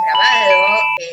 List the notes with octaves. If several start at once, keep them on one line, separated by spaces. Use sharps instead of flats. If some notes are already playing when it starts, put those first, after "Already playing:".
Already playing: A5
B5 F#7
E7
B5 D7
E7
E7